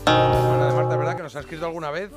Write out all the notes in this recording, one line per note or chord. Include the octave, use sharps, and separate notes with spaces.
B2 D#3 C5 G#5 E6